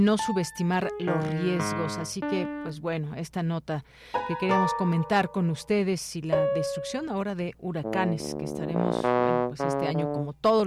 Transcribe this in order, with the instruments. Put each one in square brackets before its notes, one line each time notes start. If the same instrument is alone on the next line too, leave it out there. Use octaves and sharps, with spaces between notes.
[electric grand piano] A5
G#4
D#3
G#2
D4
[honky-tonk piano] B4 G#5 A#5
[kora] A#4 D5
[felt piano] C#5
[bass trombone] A2
D2
A#1
B2
C#3
D3